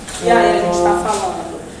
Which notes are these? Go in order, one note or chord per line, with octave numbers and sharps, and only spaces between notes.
F3
F3